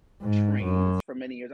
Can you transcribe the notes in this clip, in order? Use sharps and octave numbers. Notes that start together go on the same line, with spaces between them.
G#2
F#2